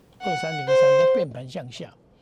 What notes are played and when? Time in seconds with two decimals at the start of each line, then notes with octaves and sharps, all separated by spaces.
0.22 F#5
0.68 C5